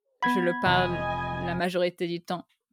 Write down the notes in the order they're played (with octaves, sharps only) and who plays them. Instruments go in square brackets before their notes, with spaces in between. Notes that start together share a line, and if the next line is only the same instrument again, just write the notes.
[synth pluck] B3 F#5 [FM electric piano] B5 G#6
[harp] F1 [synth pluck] C3 E3 F3 [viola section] D#5 G#5